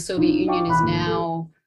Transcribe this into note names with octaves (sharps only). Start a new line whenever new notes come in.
G#1 A2 D4 D#4 F4
D#5 F5 G5 A5 C#6 D6
B1 A2 E5 B5 F#6
B1 G#2 D#3 A3 A#3
G4 A4